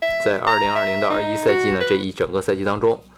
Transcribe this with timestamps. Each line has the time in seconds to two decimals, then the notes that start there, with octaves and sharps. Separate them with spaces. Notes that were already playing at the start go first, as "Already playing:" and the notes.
0.02 E5
0.47 A#5
0.75 E5
1.10 D#4
1.49 F#4
1.80 B4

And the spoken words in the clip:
在二零二零到二一赛季呢这一整个赛季当中，